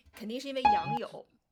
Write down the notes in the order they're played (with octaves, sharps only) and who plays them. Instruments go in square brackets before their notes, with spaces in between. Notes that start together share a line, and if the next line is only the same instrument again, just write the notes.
[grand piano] G#5